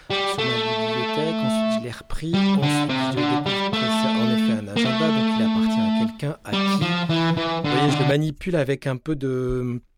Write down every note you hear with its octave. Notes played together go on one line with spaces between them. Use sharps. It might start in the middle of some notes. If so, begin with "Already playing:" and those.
G3
A3
G3
D3
C3
D3
G3
A3
A#3
A3
G3
F3
E3
E3
D3
C3
D3